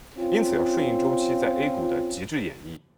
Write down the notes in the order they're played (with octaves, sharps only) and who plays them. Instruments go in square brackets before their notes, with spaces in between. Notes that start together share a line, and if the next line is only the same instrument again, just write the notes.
[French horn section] C4 C#4 F4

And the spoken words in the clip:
因此要顺应周期，在 A 股的极致演绎